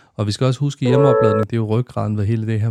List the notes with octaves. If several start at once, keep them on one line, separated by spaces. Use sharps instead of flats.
A4 B4 C#5